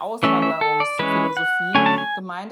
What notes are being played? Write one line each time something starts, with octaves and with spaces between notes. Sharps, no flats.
E3 A3 C#4 E5
E5
A4
D5
E3 G#3 C#4 B4
F#5
D3 F#3 A3 C#4 G#5
A5
G#5